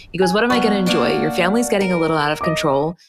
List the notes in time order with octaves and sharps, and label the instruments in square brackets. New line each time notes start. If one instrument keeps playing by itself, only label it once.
[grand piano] G#5
[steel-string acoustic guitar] G2 F#3 B3 [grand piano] C#6
[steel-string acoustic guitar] A#3 D4 F#4
A#4
[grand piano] D#5 D6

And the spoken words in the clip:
He goes, What am I going to enjoy? Your family's getting a little out of control.